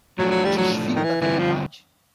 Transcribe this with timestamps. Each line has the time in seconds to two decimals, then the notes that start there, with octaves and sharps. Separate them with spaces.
0.19 A2 F3 F#3 A3 D4
0.31 F#3
0.45 G3
0.58 F#3
0.95 D#3
1.04 E3
1.21 D3 E3 G3 C4 F4
1.39 F3